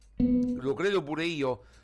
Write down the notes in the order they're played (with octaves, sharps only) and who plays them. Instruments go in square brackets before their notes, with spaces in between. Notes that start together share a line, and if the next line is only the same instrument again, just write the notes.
[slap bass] B3